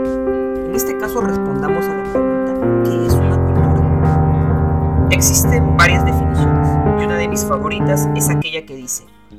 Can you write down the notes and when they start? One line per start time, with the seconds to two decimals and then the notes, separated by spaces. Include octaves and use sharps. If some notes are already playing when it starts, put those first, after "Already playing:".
Already playing: C4 G4
0.27 G4
0.74 G4
1.21 G3
1.68 G4
2.15 C4
2.62 A#2
3.09 F1
3.56 D#2
4.03 D#2
4.50 D#2
4.97 F1
5.44 D#2
5.91 D#2
6.38 D3
6.86 G#3
7.32 G#3
7.80 D3
8.26 D3